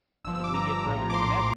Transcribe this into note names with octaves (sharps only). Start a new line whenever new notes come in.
G1 G2 F3 E6
E6
D6
G1 G2 F3 A#5
A#1 A2 F3
D6
A#1 A2 F3 C6